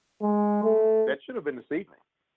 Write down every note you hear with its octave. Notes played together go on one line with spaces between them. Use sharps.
G#3
A3